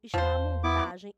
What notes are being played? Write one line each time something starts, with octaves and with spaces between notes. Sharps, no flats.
E2 F3 C5
B3 E4 D6